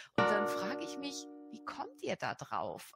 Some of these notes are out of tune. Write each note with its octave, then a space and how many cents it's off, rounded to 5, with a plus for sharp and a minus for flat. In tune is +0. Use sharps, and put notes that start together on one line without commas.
D4 +5 F#4 -30 A#4 +0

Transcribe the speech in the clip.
Und dann frage ich mich, wie kommt ihr da drauf?